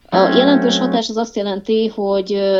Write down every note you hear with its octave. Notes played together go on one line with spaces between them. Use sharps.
F#3 A3 C4 C#4